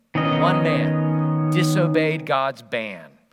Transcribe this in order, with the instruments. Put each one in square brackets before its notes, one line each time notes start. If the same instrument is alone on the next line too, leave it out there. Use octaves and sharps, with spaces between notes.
[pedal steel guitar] D#3 B3 C#4 D#5